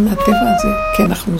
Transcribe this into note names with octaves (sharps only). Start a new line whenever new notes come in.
C#5
F5
F5
D#5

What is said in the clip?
מהטבע הזה, כי אנחנו,